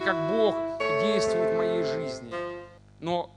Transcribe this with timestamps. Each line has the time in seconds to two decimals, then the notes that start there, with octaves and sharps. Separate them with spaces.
0.01 E4 F#4
0.80 A3 C#5
1.27 C3
2.32 F3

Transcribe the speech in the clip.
как Бог действует в моей жизни. Но